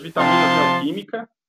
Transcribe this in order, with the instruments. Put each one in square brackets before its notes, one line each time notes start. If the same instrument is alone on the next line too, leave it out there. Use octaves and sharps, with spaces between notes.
[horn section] C3 F3 C4 F4 A5 C6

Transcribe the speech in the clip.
vitaminas Neoquímica,